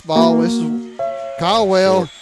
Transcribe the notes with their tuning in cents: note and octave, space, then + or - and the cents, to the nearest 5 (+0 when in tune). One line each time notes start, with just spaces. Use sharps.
A#3 +0 F#4 +0
C#5 -20 E5 +40